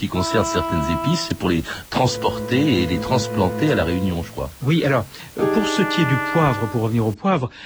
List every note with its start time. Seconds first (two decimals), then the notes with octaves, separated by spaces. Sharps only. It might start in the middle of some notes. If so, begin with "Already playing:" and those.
0.15 E4
1.97 A2 F4 B4
5.39 D4 D#4 G4 G#4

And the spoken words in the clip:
qui concerne certaines épices, c'est pour les transporter et les transplanter à la Réunion, je crois. Oui, alors euh, pour ce qui est du poivre, pour revenir au poivre,